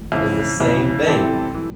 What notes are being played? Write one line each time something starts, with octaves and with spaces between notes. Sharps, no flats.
F2 C#3 E3
F2 C#3 E3
E3 G3 C4 E4 A4
E3